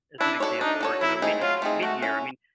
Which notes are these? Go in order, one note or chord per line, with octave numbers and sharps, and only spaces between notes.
D4 E4
F#4 A4 C#5
D4 D#4
F#4 A4 C#5
F#3 E4
A3 C4 D#4 G#4
F#3 F4
A3 C4 D#4 G#4
A3 F#4
C#4 E4